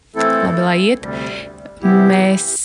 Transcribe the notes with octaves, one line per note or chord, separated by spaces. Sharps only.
E3 A3 C4 E4 A4
D2 C3 G3
C3 E3 B3 E4 G4